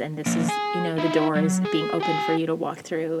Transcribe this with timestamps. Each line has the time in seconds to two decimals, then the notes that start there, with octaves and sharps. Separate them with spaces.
0.26 F3 A#3
0.49 G#4 G#5
0.98 D#4 E4
1.35 F#3
1.65 G#4
2.00 G4 G#5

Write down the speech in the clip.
And this is, you know, the door is being opened for you to walk through